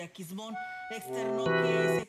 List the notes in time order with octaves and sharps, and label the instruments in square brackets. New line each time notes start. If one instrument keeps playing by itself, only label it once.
[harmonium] F#5
C3
[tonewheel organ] E3 F#4 B4